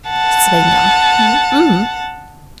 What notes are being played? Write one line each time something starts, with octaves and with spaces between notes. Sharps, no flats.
F#5 A5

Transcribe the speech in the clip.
svängen. Mm. Mm.